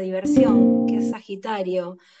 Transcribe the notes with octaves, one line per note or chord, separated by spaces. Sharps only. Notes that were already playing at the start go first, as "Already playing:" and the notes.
D4
C4
A#3